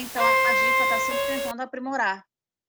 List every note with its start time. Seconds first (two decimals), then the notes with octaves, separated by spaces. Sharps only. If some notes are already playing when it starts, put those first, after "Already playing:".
0.17 C5
1.11 C#5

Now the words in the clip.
Então, a DIFA está sempre tentando aprimorar.